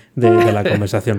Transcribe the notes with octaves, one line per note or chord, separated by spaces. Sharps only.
F4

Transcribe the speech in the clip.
la conversación.